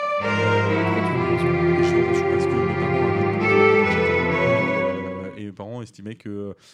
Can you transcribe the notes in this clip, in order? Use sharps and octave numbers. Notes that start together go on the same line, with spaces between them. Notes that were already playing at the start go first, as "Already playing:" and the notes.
Already playing: D5
G#2 F3 A#4 C5
E4 F#4
F2 C3 E3 F4 G4
F#2 C#3 F3
F4 G4
G#2 D#3 F#3
G4 A4
F2 C3 F3 A4 B4
B4 C#5